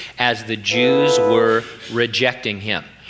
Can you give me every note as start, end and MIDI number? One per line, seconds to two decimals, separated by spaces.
0.72 1.54 59
0.72 1.54 64
0.72 1.54 65
0.72 1.54 69
0.72 1.54 71